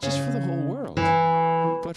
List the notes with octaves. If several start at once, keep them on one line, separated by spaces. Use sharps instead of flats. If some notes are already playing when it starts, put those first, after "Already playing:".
C#3
E3